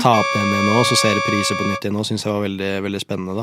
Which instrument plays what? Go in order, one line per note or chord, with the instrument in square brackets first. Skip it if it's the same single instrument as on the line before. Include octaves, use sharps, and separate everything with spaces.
[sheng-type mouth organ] C#5 D6